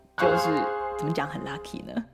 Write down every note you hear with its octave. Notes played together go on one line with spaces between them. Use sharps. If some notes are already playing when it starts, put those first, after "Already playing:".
G#4 C5 F5 C#6 F#6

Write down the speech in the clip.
就是。怎么讲很 lucky 呢？